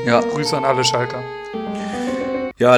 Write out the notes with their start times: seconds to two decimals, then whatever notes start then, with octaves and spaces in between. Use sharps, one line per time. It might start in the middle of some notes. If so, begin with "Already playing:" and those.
Already playing: A#4
0.09 B3
0.18 A#3
0.45 A4
0.99 G#4
1.53 A3 G4
1.67 G#3
1.80 G#3
1.93 B3
2.06 C4 F#4
2.21 C4
2.34 C4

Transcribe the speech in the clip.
Ja. Grüße an alle Schalker. Ja,